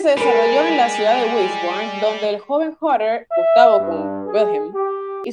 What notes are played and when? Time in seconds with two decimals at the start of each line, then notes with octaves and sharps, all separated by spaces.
0.17 G3 G#3 A#4 B4
3.31 E5
3.78 G2
4.26 G#4
4.74 G4